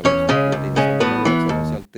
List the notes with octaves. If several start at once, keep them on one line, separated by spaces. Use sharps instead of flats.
E2 C#4 C#5
C#3 G#3 C#4
C#2
C#3 G#3 C#4
A2 B3 B4
E3 B3
D#2